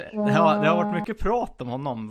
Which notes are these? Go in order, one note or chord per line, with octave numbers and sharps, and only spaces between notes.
G#3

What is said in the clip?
Eh, det, har, det har varit mycket prat om honom.